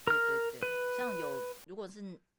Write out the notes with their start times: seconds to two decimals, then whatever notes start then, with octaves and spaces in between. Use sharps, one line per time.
0.07 A#4 F6
0.63 B4